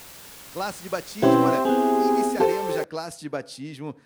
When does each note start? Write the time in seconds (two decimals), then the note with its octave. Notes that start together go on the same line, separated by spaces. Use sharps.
1.22 B2 C4 C#4 E4 G4 B4 C5
1.65 B3 C4 G#4
2.40 G4 A4 C5